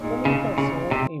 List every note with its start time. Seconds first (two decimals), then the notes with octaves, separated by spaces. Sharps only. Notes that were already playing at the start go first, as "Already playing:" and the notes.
Already playing: A#2 G#3 D#4
0.25 C#3
0.58 C#3
0.91 C3